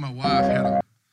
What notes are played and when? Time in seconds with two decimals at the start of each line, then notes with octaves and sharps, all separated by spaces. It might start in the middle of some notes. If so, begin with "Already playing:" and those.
0.24 F2 C3 G3 F5
0.39 C#5
0.49 D#5
0.64 F5